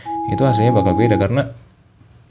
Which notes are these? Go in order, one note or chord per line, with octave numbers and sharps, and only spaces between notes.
E4 G#5
F#3
G#5
C#4
E4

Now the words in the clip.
Itu hasilnya bakal beda karena